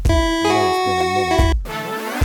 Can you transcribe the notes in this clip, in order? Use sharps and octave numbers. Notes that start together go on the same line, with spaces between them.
E4
G#4
F#4
E4